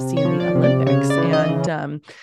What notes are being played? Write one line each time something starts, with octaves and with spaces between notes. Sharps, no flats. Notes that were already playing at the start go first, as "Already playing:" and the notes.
Already playing: C3
C#5
F3
D5
C3
D5
C#3 C#5
D5
E3
D#5
C#3